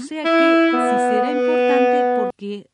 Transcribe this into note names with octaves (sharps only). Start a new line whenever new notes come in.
E4
B3
B3